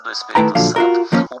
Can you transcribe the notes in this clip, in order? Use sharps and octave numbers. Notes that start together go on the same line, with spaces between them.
D#3 A3 E4 B4 G5 A#5
A#2 D3 F3 F#3 F5
F4 F#4 A#4
D#2 F3 A#3 C#4